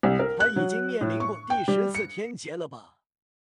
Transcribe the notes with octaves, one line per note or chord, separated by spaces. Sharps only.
C2
A#4
F#6
F#3
A2
C#6
G5
G3
C#7